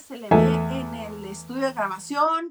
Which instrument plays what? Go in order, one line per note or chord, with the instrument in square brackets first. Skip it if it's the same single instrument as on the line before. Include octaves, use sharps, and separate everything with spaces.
[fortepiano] E2 A3 A4 E5 G#5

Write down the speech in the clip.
se le ve en el estudio de grabación